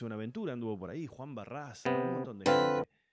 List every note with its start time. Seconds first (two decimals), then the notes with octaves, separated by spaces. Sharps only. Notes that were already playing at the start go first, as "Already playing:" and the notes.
1.85 C3 B3
2.46 D3 C4 F4 B4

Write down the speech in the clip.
Buenaventura anduvo por ahí, Juan Barraza, un montón de gente.